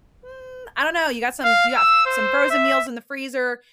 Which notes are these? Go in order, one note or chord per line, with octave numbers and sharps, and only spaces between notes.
F5
E6
C5
E5